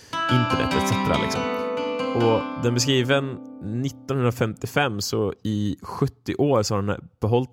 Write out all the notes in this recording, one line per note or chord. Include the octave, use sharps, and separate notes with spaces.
E4
D4
C4
G3
G3
A3
B3
D4
C4
D4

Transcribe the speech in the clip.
internet etc. Liksom. Och den beskriven 1955 så i 70 år så har den behållit